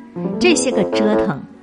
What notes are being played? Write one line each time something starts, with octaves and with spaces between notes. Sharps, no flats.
F3
G3
A3
A#3
E2 C4
F2
A2
A2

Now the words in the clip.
这些个折腾，